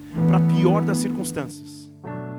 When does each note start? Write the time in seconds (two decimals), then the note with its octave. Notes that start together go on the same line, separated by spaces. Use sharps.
0.13 E3 A3 B3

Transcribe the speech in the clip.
para a pior das circunstâncias.